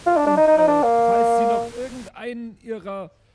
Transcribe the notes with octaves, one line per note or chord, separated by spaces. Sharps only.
F4
D4
D4
D#4
D#4
D#4
D4
A#3